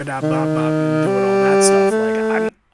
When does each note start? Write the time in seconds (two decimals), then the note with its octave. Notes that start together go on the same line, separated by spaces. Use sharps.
0.22 D#3
1.07 G3
1.91 A3